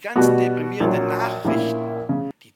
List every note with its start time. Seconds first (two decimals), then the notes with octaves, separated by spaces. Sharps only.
0.16 B2 G3 B3 F#4
0.80 A#1 A#2 F#3
1.45 A#1 A#2 A#3 C#4 E4
2.09 C#3